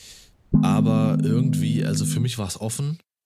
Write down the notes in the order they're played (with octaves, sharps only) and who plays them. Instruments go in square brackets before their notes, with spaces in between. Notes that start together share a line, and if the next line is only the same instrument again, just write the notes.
[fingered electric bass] D#3 G#3 B3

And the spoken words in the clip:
aber irgendwie, also für mich war es offen,